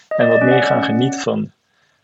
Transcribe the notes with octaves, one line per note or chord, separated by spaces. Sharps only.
D#5
D5
D5
C#4
F#5